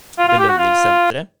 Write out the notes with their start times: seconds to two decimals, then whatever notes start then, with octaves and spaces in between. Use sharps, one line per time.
0.18 F4
0.29 F4
0.39 G4
0.49 F#4
0.58 F4